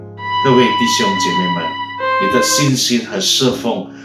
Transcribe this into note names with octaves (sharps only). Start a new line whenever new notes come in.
B5
C5